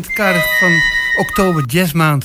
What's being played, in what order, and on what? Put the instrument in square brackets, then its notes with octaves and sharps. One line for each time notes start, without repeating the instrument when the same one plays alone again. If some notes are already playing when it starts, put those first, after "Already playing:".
[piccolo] C7
[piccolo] D#5 [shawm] B5
[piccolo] A#6
D#6